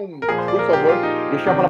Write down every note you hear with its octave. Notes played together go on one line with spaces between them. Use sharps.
A#4
A#2 F3 G#4
C5
D5
A#4
G4
F4
D#4
C3 D#3 D4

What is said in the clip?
por favor. Deixa eu falar